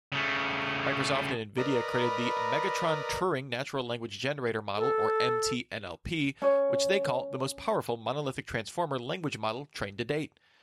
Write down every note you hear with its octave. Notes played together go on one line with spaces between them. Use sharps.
C#3 A3
A#4 B4 D5 D#5 A#5 B5
A4
C#4 C#5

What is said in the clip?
Microsoft and NVIDIA created the Megatron Turing Natural Language Generator Model, or MTNLP, which they call the most powerful monolithic transformer language model trained to date.